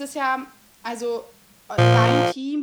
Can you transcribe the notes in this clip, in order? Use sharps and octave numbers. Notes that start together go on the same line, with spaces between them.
A#2 F3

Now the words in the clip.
ist ja, also eu- dein Team